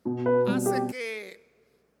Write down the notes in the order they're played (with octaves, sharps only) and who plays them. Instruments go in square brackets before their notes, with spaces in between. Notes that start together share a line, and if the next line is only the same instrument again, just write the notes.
[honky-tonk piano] B2
[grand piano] B4
[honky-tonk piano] G3 C4
[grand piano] G4